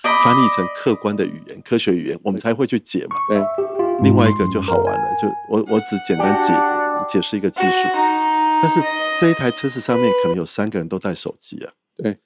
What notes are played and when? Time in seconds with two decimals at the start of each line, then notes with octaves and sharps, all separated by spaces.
0.04 D5 D#5 B5
3.11 C#6
3.35 E5
3.58 G4
3.79 F4
4.02 G#2
4.26 C6
4.42 F#2
4.68 A#4
4.87 G#5
5.67 F#5
6.19 D4 F#4 G4
7.57 F#4
7.96 D#4
8.82 D#5
9.89 B4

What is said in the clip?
翻译成客观的语言、科学语言，我们才会去解嘛。对。哦另外一个就好玩了，就我我只简单解解释一个技术，但是这一台车子上面可能有三个人都带手机啊，对。